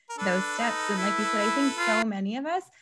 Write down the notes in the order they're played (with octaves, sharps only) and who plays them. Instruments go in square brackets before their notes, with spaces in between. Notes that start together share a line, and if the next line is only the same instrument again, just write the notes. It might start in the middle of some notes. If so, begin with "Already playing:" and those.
[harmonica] A#4
[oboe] D4 [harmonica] A4 B4
[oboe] D#4
E4
F4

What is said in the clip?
those steps. And like you said, I think so many of us